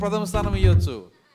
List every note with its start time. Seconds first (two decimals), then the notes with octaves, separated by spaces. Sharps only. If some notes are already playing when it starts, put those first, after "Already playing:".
Already playing: F3
0.34 F2
0.43 G2
0.53 G#2
0.63 G2
0.72 F2